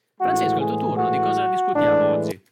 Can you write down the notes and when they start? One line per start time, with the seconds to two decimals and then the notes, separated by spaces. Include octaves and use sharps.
0.20 A2 E3 G#3 F#4
0.59 G#4
0.97 F#4
1.75 A2 E3 G#3 D4